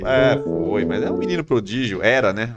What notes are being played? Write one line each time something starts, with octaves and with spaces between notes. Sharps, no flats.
C#3 A4
A4
E2 B3
E4
E2 B3
A4
F#2 A4
A4